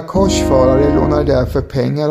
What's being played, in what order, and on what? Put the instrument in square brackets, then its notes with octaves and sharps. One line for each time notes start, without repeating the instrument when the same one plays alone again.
[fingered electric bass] G#1 D#2 G#3 [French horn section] C4 D#4 F4